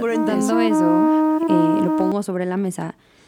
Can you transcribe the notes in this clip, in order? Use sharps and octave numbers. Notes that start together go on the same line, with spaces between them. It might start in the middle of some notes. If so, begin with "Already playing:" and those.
D#4
C4
E4
D#4
E4
D#4
D#4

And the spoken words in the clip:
dando eso, eh, lo pongo sobre la mesa.